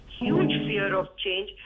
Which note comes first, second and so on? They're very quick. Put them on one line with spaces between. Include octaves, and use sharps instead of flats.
B3 G#3 D#3 D3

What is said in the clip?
huge fear of change,